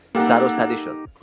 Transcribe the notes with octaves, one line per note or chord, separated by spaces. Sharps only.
A#3 D#4 G4 A4 F#5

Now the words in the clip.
سر و سری شد.